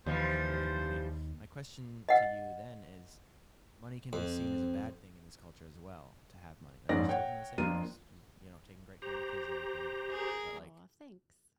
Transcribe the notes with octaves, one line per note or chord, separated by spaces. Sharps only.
D#2 E3 F3 G3 C5
D#5 F#5
F2 C4
F#1 F2 G#2 C#4 D5 A#6
C#5 F#5 G5
F2 A#3 D4 F4 D#7
G4 C5 A#5
G#4 A#4